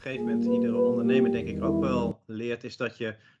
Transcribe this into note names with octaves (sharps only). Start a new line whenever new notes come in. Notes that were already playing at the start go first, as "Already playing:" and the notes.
A#2 G3 A#3 G#4
B4
B4
G4
E2 D#3 G3
E4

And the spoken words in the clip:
gegeven moment iedere ondernemer denk ik ook wel leert, is dat je